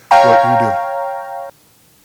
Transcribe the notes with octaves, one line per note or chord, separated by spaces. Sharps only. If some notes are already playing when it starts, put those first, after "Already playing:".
C#5 F5 G5 A#5